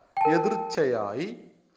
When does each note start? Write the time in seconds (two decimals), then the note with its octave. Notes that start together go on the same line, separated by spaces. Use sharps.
0.17 G5
0.21 A5
0.25 A#4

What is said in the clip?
എതിർച്ചയായി